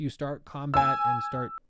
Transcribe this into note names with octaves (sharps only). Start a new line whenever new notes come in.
G#5 E6